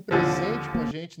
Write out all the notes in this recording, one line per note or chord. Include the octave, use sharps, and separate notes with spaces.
D#2 D3 F3
A#3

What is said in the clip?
presentes com a gente